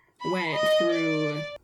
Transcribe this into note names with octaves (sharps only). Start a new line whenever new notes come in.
B5
D#5
D5